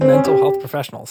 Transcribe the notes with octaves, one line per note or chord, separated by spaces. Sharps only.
C4
C#4
G4